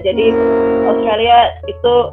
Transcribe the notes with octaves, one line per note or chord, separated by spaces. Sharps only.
A#3 C4 C#4 E4 F#4 A#4